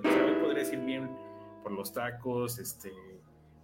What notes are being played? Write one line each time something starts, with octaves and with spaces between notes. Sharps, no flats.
D#4 E4 G4 G#4 B4